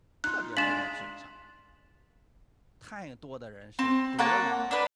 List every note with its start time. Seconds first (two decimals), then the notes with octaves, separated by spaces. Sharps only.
0.24 D#4 F4 F#6
0.57 G#3 D4 F5 C6 A6 B6 E7 F#7
3.79 C4
4.19 A#3 C#5 F#5 A5
4.71 D4 B4